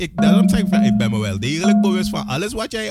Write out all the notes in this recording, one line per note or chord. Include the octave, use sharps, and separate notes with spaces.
G#3
F#3
G#3
G#3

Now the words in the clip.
Ik, daarom zeg ik, van, ik ben me wel degelijk bewust van alles wat jij